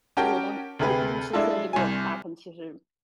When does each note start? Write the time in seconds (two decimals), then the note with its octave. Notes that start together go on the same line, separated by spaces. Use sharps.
0.17 C#4 F#4 G4 A#4 G5 A5
0.79 D2 C3 G#4 B4
1.33 G#3 D4 E4 F4 A4
1.73 C2 G#5